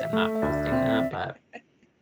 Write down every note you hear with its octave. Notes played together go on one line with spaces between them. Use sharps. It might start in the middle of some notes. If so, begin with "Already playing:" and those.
Already playing: E5
A3
E5
D2 D5
D5
C4 E5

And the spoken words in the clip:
I'm not posting that, but